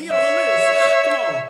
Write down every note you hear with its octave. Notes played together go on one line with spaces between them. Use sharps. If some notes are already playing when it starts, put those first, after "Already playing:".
C#5 E5